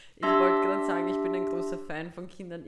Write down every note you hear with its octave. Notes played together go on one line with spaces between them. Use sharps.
D4 G4 E5 C6 E6 A#6